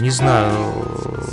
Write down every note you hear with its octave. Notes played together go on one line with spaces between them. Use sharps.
E4 F#4 F#5 G5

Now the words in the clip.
Не знаю,